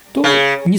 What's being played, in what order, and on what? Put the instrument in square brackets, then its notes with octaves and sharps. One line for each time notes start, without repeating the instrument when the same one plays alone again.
[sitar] C#3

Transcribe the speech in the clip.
то не